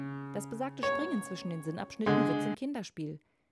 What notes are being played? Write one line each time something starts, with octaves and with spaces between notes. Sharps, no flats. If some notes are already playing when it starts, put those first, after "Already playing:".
Already playing: C#3
C#5
D3 G#3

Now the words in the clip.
Das besagte Springen zwischen den Sinnabschnitten wird zum Kinderspiel.